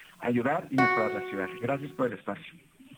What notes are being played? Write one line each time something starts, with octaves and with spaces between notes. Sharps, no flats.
F#4